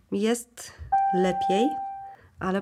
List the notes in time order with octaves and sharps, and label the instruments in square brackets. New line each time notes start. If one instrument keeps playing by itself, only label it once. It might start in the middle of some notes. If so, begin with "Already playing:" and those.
[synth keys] G5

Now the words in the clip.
Jest lepiej, ale